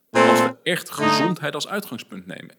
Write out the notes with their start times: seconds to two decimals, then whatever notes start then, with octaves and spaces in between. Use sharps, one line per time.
0.15 A#2 A3 C4 F4 A4
0.98 D3 A3 D#4